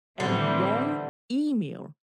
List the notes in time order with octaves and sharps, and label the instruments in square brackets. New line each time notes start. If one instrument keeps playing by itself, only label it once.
[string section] A2 E3 G3 C4 [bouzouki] D3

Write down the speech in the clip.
a wrong email.